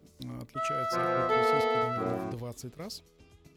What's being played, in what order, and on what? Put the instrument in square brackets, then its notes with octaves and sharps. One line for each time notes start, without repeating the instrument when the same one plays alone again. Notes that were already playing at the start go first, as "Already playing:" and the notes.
[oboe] E5
[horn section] B2 F3
A#3 B3 A4
F#2 A2